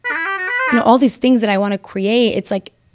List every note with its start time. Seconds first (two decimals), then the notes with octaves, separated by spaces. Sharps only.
0.05 B4
0.11 D4
0.16 E4
0.26 G4
0.38 F#4
0.48 B4
0.59 C5
0.69 D4